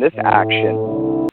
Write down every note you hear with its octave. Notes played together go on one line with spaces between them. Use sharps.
A2
C2 D3 E4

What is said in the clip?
this action,